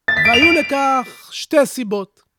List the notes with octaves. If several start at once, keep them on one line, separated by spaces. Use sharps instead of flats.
A6
B6
D7
F7
D7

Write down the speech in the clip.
והיו לכך שתי סיבות.